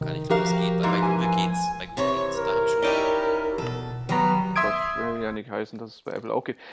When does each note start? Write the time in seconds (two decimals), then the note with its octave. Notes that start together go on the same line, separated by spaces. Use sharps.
0.01 C3 D#3
0.30 F3 F#4 G4 A#4 F5
0.83 G#2 E3 A#3
1.03 G#5
1.97 C3 E3 C#5
2.35 A#4
2.82 C#4 D#4 E4 G4 D5 D#5
3.58 E2 B2 A4
4.09 D#3 F#3 G3 B3 A#5
4.56 E5 C6 D#6 G#6 D7